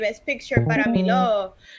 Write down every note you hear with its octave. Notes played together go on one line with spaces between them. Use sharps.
A#2
D#3
C#4
A#3
F#3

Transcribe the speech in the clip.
Best Picture, para mí los